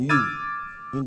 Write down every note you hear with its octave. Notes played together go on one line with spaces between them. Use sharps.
D6 E6 F6 G#6 A6 D#7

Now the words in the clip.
you in